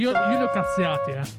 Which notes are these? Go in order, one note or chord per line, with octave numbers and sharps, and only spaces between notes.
C#5 F5